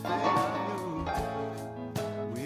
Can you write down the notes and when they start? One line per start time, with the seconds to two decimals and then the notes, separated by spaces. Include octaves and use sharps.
0.05 F3 D4 E4 F5
0.24 F#3 E4 C#5 D5 F#5
0.55 F#3
1.06 G#4 F5 G5
1.98 E5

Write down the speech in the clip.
thing I knew, we